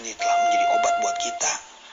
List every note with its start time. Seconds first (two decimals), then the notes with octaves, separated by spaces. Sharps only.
0.22 F5